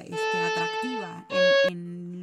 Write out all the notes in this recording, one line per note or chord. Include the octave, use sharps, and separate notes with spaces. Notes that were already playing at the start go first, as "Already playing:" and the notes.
A4
C#5